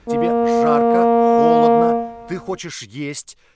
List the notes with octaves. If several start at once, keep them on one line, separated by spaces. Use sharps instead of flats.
A#3